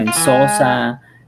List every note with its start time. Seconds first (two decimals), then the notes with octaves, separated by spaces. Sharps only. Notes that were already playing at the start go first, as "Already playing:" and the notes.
0.07 F4
0.17 E3
0.26 G#3